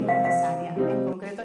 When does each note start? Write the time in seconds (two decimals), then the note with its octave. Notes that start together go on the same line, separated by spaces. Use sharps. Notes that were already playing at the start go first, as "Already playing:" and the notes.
Already playing: C3 F3 A#3 D#4 G4
0.09 F5
0.25 F5
0.76 C3 G3 C4 D#4